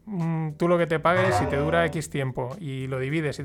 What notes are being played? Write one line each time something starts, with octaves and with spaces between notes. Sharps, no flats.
A#2
B2
G#2
F2
E2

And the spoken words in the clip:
Mm, tú lo que te pagues, si te dura X tiempo y lo divides y